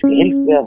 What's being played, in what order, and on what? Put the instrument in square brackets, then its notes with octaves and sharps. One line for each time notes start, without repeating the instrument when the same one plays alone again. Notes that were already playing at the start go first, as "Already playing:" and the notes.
[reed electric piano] C#4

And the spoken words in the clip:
skal helst være